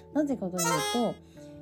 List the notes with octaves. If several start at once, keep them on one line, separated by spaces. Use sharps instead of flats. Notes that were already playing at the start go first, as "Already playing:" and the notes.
E5
A#4
C5
G#4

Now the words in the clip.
なぜかというと